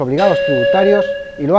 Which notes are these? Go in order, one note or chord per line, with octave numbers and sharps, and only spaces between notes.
C#5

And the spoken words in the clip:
obligados tributarios y lo